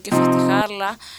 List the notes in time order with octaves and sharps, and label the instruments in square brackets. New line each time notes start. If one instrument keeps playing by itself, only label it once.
[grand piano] C3 F3 C4 D#4